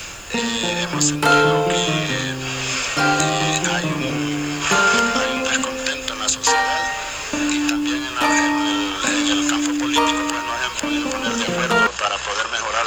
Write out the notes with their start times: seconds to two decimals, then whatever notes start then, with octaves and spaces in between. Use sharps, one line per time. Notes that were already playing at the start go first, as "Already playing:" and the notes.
0.34 A#3
0.63 F3
0.93 D3
1.22 D3 A4 C5 F5
1.44 D#3
1.66 F3
1.87 D#3
2.10 C3
2.97 D3 G4 C5 F5
3.19 D#3
3.41 D#3
3.63 F3
3.84 D#3
3.92 D3
4.01 C3
4.09 D3
4.71 G3 F4 A4 D5 F5
4.93 A#3
5.15 C4
5.36 C4
5.58 C4
6.47 A#4 D5 G5 A#5
7.33 D4
8.21 D4 A#4 D#5 A5 D6
9.04 C4
9.08 D4
9.96 A#4 D#5 A#5 D6
10.83 D4
11.05 C4
11.26 A#3
11.48 F3
11.70 A3 A#4 F5